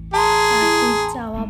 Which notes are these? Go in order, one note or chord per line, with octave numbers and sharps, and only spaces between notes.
G#4 A5 A#5 C6